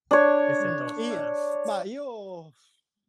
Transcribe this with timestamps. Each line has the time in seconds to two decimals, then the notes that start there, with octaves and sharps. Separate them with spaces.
0.11 D4 C#5